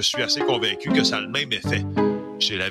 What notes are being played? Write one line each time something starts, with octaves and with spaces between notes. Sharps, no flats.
D4
F4 F#4 G#4
F3 G3 A3 C4
G2 D3
C3 G#3 D#4 G#4 B4